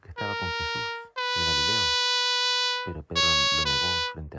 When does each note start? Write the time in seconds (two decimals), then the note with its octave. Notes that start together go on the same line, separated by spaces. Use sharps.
0.18 A#4
1.18 B4
3.16 C#5
3.65 B4